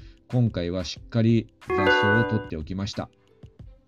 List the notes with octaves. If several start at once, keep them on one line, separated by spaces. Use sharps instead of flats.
F#4
D4
B4